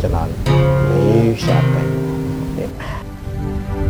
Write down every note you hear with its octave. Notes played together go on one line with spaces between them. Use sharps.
C#3 F3
F3
C3 D#3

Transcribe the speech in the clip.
जलाल हमेशा आपका ही